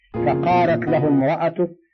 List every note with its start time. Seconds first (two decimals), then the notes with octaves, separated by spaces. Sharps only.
0.14 F2 A#2 F3 A#3 F4 G#4
0.32 C#3
0.51 B2
0.69 A#2
0.87 A#2 F3 B3 F#4 B4 D#5
1.05 C#3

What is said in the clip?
فقالت له امرأته